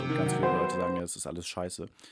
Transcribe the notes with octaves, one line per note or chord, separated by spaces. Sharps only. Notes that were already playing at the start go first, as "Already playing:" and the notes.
Already playing: C3
D#3
F#3
B3 C5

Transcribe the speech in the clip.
und ganz viele Leute sagen ja, es ist alles scheiße.